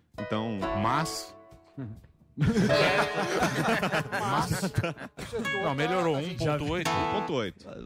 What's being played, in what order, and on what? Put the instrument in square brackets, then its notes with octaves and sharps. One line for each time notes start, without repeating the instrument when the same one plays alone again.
[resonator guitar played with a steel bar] B4 D#5
D3 A3 E4 F#4 C#5 A5
[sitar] D3 G#3 [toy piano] D5 E5
[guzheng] C#5
E3 A3 B3 E4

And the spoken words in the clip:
Então, Mas. Mas o setor Não, melhorou tá- a gente 1,8. 1,8.